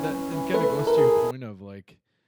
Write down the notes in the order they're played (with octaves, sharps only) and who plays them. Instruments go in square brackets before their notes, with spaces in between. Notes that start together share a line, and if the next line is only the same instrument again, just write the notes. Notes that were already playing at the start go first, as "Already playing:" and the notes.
Already playing: [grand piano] E3 C#4
E3
E3
[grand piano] A3 [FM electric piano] B4
[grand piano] E4
[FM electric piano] A#4
[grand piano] G#4